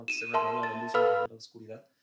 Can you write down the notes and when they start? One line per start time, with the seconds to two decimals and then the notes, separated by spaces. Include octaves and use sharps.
0.08 D#7 E7
0.34 A#4 E5 A5 C6
0.63 A6
0.94 A4 B4 F5 B5 E6 F6